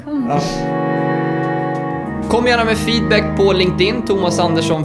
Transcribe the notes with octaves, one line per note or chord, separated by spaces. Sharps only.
C#3 E3 A#3 C#4 F#4
D#2 D#3 G#3 D#4
G#2 D#3 A#3 E4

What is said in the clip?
kom. Ja. Kom gärna med feedback på LinkedIn, Thomas Andersson,